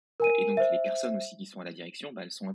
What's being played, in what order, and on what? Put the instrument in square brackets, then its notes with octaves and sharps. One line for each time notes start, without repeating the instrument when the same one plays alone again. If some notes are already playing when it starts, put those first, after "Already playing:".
[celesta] A#4 G#5 D#7
C5 E5